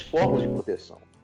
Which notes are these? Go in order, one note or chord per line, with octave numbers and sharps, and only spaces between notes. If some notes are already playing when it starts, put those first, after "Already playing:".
B2 G#3 C#4 B4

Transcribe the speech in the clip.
formas de proteção.